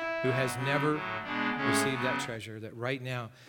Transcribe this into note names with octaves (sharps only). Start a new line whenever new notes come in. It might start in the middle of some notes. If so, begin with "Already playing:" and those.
Already playing: E4
B2 F#3
C#3 F#3
A2 F#3
B2 G#3 D4
A2 G#3 C#4
C#3 F#3 B3